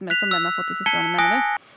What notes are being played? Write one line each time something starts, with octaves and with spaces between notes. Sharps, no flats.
F#6 B6 F7
E6
A5 G#6 B6 C#7 G7
G#5 D#6 F#6 A#6